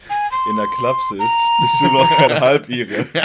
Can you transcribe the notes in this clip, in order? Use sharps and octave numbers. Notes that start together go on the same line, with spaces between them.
G#5
C6
A#5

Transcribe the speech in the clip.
in der Klapse ist, bist du noch kein Halbire.